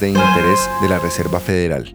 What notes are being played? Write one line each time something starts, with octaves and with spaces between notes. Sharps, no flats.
F#3 C5 G#5 F6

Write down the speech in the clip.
de interés de la Reserva Federal.